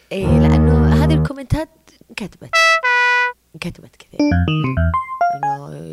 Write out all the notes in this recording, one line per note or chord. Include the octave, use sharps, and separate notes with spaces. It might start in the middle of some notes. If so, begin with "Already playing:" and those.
D#2
E5
B4
D4
F2
D#3
C3
E2
C6
F5
G#5